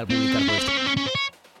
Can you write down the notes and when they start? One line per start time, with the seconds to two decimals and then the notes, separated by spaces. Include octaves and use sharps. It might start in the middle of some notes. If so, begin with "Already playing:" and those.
0.10 C4
0.39 C#4
0.48 E4
0.58 C4
0.68 C#4
0.77 C4
0.86 C#4
0.97 C#4
1.06 C5
1.15 C#5